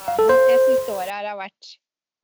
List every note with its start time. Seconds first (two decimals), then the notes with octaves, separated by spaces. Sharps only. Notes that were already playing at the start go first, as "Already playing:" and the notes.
0.08 F5
0.19 A4
0.29 C5